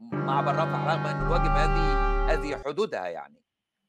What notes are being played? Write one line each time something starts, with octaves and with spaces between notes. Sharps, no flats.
F#2 B2 D3 F3 G3 C#4 D#4
D1 G4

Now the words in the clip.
معبر رفح رغم إنه الواجب هذه هذه حدودها يعني.